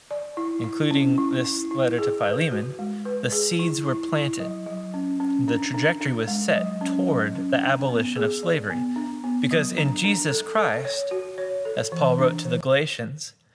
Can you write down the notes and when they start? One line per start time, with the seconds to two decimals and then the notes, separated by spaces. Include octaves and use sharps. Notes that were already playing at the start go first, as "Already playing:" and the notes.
0.11 D5
0.37 E4
0.64 E4
0.91 C#4
1.18 E4
1.45 E4
1.71 E4
1.99 G#4
2.26 B4
2.51 F#4
2.79 G#3
3.05 B4
3.32 G#4
3.59 E4
3.86 E4
4.12 E4
4.40 F#3
4.66 F#3
4.94 C#4
5.20 C#4
5.48 D4
5.74 D4
6.01 D4
6.28 G#3
6.55 F#3
6.81 C#4
7.09 F#3
7.36 C#4
7.63 D4
7.89 B3
8.16 G#4
8.43 D5
8.70 B3
8.96 D4
9.24 B3
9.51 F#3
9.78 D4
10.04 D4
10.30 A4
10.58 A4
10.85 C#5
11.11 F#4
11.38 C#5
11.65 A4
11.92 E3
12.18 D4
12.45 E3